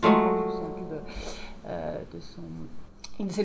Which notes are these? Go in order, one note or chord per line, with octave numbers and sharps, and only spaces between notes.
F#3 G#3 A3 F4